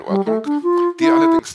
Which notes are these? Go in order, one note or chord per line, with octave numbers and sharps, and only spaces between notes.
G3
A3
D4
F4
E4